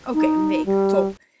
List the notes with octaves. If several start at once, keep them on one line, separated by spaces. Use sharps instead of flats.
D#4
G3